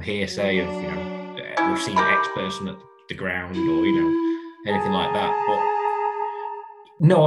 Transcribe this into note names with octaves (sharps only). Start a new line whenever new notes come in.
F#3
D4
C#4 E4
G4 A#4 B5
E4
G#4 A5 A#5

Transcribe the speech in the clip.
hearsay of, you know, Uh, we've seen X person at the ground or, you know, anything like that. But no,